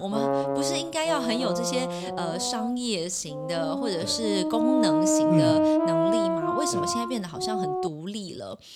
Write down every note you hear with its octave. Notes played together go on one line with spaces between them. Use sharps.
C#3
C#3
E3
F3
F#3
B3
C4
C#4
D4
D#4
D#4
E4
F4
F4
F#4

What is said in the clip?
我们不是应该要很有这些呃商业型的或者是功能型的能力吗？为什么现在变得好像很独立了？